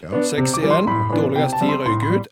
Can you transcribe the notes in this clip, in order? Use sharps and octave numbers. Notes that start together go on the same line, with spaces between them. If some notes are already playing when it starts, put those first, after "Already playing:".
B3 D4
C3
D6
E3 G3
C6
A2 B5
E3 B3 D4
C3 G5
A5
G3 C4
C6
A2 C6
B5
G3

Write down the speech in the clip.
Ja. Seks igjen. Dårligst tid røyk ut.